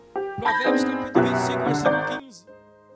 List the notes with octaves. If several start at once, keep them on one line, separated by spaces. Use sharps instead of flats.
G4
A5 B5 G6 G#6 A#6
B3 C4 D4 D#4 G#4 B4
C2 F#2 B2 G4 E5 F#6
D3
G#1 D5 G6